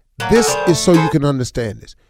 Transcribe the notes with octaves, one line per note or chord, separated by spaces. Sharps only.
F#3 A#3
G#3 F#4 G#4 A4
D#3 G3 G#4 C5
A3
G#4 A4 B4 C5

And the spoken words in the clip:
this is so you can understand this.